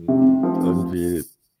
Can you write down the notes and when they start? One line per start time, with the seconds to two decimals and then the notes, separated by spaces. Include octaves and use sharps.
0.08 C3
0.43 F3 C4